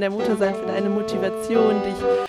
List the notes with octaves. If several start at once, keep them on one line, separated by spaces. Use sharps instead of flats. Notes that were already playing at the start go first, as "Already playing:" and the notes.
A2 F#3 G3 B3
A3
G3
A3
A2 F#3
E2 B2 F#3
E2 B2 F#3 G3 B3
F#2 F#3 G3 B3